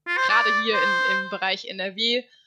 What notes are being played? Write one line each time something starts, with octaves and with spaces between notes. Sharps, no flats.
F4
C5
D5
C5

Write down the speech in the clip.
gerade hier in, im Bereich NRW.